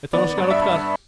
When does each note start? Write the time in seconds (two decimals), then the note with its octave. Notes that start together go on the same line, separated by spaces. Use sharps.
0.13 B3 D5
0.38 G2
0.51 E5
0.62 G2